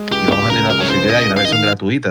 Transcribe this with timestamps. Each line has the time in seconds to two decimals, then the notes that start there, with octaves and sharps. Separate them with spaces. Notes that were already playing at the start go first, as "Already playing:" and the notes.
Already playing: G#3
0.11 C#2 G4
0.30 C#2 G4
0.50 C#3 A#4
0.70 G#3 A#4
0.80 C#5
0.90 C#2 C5
1.09 C#2 D#5
1.28 C#3
1.37 F5
1.45 D#5
1.48 D#3 F5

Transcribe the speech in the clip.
y vamos a tener una posibilidad y una versión gratuita